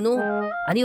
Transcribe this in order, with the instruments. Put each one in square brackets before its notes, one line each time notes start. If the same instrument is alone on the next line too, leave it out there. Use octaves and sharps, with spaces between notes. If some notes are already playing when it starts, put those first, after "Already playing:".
[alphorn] G#3 [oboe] G5
[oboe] F5
D#5
F5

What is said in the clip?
נו, אני